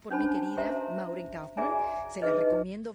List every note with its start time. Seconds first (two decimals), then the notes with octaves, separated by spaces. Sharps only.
0.10 C#4 D4 C5 A5 B5
0.57 F#4 C5 E5 A#5
1.57 F#4 G#4 D5 E5 G#5 A#5
2.22 D#4 E4 G#4 B4 D#5